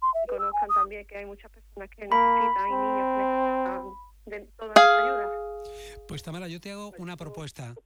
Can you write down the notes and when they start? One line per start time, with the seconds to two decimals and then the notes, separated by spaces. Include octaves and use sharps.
0.02 C6
0.14 E5
0.28 B4
0.39 E6
0.53 G#5
0.69 D#6
2.12 A#3 B5
2.71 C4
4.76 G#4 F5